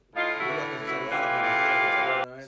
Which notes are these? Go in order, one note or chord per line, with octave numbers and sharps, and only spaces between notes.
A2 D#4 F4
E4 F#4
E3
A2
E4 F#4
E3 F4 G4
A2
E3
C3